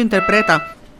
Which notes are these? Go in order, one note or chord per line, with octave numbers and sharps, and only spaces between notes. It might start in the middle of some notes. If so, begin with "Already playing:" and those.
E5